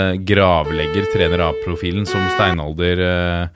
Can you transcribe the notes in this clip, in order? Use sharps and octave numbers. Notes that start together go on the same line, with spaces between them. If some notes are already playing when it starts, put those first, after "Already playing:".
A4
F#4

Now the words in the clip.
gravlegger trener A-profilen som steinalder